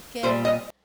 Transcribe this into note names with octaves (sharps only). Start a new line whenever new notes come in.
A#2 G3 C5
D#5